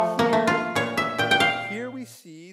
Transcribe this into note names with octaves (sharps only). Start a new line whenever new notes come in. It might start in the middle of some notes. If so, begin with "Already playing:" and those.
Already playing: F3 A3
A#3
A3
F4
A#2 C#5
E5
A#2 G5
G5
F5